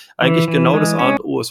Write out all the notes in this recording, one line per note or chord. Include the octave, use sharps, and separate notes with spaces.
E3
E3
G#3
C#4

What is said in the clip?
eigentlich genau das A und O ist.